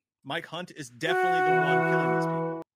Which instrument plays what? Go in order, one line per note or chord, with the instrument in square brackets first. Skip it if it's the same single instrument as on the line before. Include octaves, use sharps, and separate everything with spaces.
[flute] F#4
[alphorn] E3